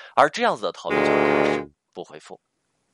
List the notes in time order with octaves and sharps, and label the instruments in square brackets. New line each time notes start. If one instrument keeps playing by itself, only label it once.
[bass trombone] D2 [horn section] A#2 D#3 G#3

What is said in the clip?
而这样子的逃避就是开始不回复。